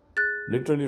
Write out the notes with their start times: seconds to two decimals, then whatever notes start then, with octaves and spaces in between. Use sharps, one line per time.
0.17 G#4 F#6 A6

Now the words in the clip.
Literally,